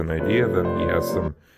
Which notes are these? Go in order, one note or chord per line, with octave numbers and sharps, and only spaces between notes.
C3 F3 A3 B4 C#5
C5 D5
D5
B4 C#5
C5
E3 G3 A#3 C5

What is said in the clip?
an idea, then he has some